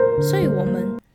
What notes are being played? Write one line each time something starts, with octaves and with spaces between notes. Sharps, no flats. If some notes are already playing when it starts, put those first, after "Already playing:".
Already playing: A#4 C5
D3
G3
A#3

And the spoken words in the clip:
所以我们